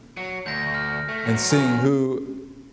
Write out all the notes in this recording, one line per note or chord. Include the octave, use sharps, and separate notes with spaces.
F#3
D2 G6 A#6
F6
A3
E2 F#3
G#5 F6 F7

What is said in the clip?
and seeing who